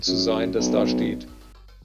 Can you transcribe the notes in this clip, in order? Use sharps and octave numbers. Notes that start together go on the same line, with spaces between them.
F#2
B1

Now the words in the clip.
zu sein, das da steht.